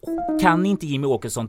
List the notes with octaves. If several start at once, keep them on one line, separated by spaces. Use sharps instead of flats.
E4
F5
D#4